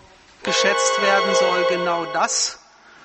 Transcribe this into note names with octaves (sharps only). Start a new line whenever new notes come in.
G#4 A#4 C5 E5 C#6 F#6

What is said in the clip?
geschätzt werden soll genau das,